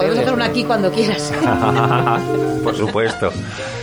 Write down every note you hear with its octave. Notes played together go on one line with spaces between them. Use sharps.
D3
C4 F4 B5 F#6
C3 G#4
D#4 G4 A4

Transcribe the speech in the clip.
Podemos hacer una aquí cuando quieras. Por supuesto.